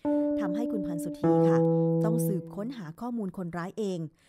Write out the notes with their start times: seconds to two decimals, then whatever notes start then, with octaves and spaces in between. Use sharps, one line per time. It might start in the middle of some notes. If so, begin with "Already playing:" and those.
0.05 D4
1.24 E3